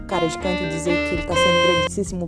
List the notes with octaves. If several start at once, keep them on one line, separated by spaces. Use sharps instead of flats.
F4
D4
D4
C5